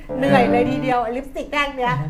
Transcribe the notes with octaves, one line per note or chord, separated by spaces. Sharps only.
D2
G3
D4
D3